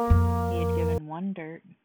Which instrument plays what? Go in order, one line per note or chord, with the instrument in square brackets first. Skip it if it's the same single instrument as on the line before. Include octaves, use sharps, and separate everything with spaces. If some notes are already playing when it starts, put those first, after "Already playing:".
Already playing: [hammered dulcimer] A#3
[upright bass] F2